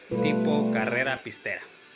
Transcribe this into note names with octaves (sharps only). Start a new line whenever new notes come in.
B2 G3 A3 F4 B4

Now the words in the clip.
tipo carrera pistera.